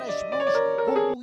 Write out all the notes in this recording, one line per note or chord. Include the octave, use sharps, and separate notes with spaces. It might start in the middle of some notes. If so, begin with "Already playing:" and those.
Already playing: D#5 E5
D5
D5
C#5
D5
A#4
A#4
A4
G#4